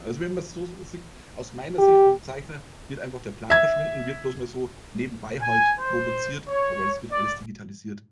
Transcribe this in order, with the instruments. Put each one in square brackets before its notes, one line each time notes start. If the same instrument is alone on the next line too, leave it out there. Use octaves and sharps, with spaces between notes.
[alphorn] G4
[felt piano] E5 G#6
[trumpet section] G#5
C5
C#5
D5